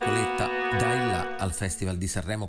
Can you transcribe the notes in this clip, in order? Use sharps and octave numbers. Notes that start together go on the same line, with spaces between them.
A#3 B3 F#4